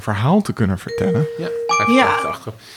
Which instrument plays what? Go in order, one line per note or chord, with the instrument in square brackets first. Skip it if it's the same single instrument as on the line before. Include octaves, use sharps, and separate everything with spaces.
[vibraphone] A#4
[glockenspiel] G#5 D6 D7